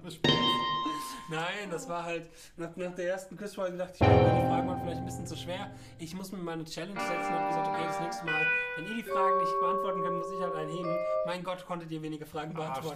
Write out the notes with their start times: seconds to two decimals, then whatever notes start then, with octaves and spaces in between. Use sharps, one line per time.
0.24 A#5 C6
4.01 E2 G#2 B2 C4 G5
6.96 G3 A#3 D4
7.74 A#3
8.28 B4
9.06 G4 C#5 C#6
10.83 C5 D#5 D6